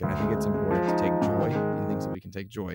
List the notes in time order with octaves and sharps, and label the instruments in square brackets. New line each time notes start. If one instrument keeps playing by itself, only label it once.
[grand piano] D2
G#3
G#3
G#3
F3
D#4
D#4
G#2
D#3
G#3
G#3
C4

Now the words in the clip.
And I think it's important to take joy in things that we can take joy